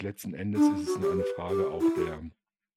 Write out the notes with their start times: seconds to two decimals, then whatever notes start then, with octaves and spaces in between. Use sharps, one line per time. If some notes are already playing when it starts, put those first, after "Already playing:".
0.56 D4
0.86 F#4
1.02 G4
1.18 B4
1.49 G4
1.80 E4
1.96 F#4